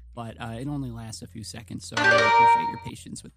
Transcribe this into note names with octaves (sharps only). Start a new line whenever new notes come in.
D4
G4
D5
A#4